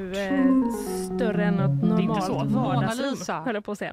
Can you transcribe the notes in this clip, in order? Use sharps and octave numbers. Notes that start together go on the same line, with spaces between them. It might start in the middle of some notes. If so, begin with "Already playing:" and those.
C#4
C4
C4
A#3
G#3
F#3
F#3
F3
C#3
F3
D#3
C#3
C#3
D#3
C#3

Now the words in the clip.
Eh, större än något normalt vardagsrum, höll jag på att säga.